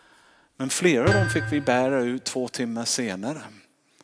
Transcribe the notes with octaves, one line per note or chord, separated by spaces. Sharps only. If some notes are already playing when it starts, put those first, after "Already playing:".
A2 G6